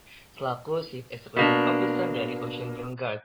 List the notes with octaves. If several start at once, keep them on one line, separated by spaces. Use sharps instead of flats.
B2 A#3 D4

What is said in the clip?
selaku Chief Executive Officer dari Ocean Young Guard.